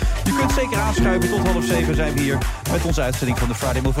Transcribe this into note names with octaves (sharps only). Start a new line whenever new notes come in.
C#4 B5
A#3 F4 F#4 A6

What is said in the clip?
je kunt zeker aanschuiven. Tot half zeven zijn we hier met onze uitzending van de Friday Move.